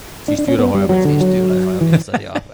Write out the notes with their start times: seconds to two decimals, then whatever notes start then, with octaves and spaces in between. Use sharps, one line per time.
0.28 D4
0.38 D4
0.48 C#4
0.59 B3
0.74 G3
0.89 F#3
1.05 D3
1.20 F#3
1.81 E3